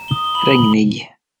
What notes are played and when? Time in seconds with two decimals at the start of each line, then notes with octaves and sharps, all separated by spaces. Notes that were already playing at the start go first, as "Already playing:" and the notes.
Already playing: A#5
0.08 D#6 G7
0.24 G7
0.35 B5 F#7